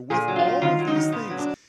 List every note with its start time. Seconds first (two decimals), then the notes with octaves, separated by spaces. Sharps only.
0.10 A#2 G#4
0.28 F#3
0.36 F4
0.45 A#2
0.62 D#3 F4
0.79 F#3
0.87 D#4
0.95 D#3
1.12 A#2 B3
1.30 F#3
1.38 D4